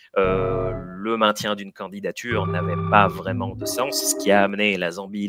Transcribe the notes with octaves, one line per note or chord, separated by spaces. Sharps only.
D1 C#3 E5
G2 E3 G4 D6
G#2 B3
D4 E4 G4 D#5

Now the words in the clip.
le maintien d'une candidature n'avait pas vraiment de sens, ce qui a amené la Zambie,